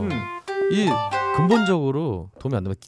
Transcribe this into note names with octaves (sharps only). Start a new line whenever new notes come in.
F4
G4
D5 A5
G4 C5 F#5
F5 A5 A#5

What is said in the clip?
음. 이 아. 근본적으로 도움이 안 됩니다.